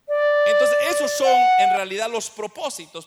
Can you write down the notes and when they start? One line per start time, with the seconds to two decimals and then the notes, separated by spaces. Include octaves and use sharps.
0.09 D5
1.25 F#5